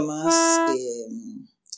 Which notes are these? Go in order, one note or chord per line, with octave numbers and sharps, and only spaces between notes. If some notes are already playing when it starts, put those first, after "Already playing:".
E4